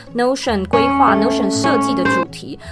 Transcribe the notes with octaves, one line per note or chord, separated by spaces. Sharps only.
C#4
A3
C#4
C5